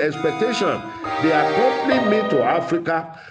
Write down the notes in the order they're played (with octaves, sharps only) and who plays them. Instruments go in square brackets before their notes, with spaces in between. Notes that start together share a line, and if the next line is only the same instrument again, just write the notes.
[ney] E4 [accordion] F5 F#5 D#6
[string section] D#4 G4 [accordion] A#4 C#5 F5 [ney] G5 [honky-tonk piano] D#6
[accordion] C3 G3 [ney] B4 [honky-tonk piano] D#5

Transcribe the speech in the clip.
expectation. They accompanied me to Africa